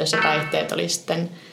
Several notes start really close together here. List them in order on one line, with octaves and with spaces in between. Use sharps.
A3 F#3 A4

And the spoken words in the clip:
jossa päihteet oli sitten